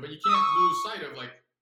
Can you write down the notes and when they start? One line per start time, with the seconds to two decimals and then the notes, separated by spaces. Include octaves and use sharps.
0.24 E6
0.29 D#6
0.34 C#6